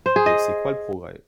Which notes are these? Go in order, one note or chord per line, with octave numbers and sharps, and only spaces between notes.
C5
G#4
D#5